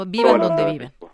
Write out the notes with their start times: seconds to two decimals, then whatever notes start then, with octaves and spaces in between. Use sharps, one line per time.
0.18 A#4
0.28 D#4
0.39 E4
0.49 E4